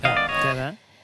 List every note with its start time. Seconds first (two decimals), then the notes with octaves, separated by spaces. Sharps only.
0.05 D#3 G#3 B3 D#5 F5
0.17 D5
0.29 C#5 D#5